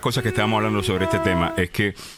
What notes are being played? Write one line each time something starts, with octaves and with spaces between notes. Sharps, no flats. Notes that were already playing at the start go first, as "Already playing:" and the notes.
F#4
E4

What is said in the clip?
cosas que estábamos hablando sobre este tema es que